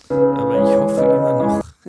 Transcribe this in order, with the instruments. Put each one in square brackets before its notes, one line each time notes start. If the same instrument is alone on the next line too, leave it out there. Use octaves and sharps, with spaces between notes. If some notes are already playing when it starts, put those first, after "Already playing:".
[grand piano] C#3 [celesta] B4
[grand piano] E3 G#3 [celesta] C#5
[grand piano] C#3 [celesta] B4 D#5
[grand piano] E3 G#3